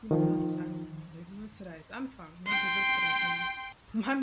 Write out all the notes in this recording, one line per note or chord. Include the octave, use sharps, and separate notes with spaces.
D#3 F3
G5 C6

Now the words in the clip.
27 angefangen. Wo willst du da jetzt anfangen? Ne? Wo willst du da nach einem